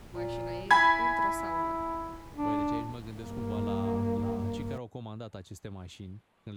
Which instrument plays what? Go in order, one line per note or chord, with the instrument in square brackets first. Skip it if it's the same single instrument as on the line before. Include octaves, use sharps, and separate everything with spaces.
[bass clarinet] A#2
[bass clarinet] E4 [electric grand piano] G#5 B5 G#6
[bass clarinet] D4
[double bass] G2 A#3